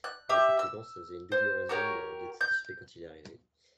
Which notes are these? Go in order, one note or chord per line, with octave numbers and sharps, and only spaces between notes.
F#6
G4 E5
E6
C5
F#4 G4 A#4 C#5
G6